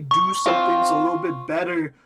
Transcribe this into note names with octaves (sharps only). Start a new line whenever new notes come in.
C#6
C4 F4